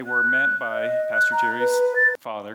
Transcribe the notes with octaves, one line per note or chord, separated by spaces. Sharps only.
F#6
D#5
F#6
A#5
B4
A6